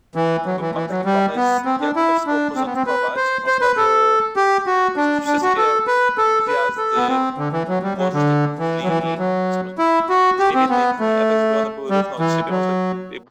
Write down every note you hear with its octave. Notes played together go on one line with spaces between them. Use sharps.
E3
F#3
E3
E3
F#3
G3
B3
C4
D4
E4
D4
C4
B3
C4
B4
C5
C5
B4
A4
G4
F#4
D4
D4
F#4
A4
B4
A4
B4
A4
B3
C4
D3
E3
F#3
G3
F#3
D3
E3
F#3
E3
E3
F#3
E4
F#4
G4
C4
B3
A3
G3
E3
F#3